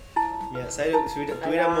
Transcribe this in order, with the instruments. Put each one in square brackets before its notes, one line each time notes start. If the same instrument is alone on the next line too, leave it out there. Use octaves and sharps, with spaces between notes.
[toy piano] E4 A5
B4
E4 A5
B4